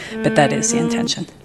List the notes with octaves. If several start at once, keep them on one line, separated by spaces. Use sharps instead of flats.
A3
A#3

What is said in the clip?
but that is the intention.